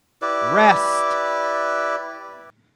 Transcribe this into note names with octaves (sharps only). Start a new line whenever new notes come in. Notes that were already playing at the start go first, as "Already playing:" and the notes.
E4 G4 B4 D5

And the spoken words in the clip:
Rest.